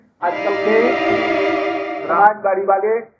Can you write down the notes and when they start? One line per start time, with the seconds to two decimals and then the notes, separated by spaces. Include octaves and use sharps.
0.24 D#4 E4 G4 D5 D#5 F5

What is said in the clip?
आजकल के समाजवाड़ी वाले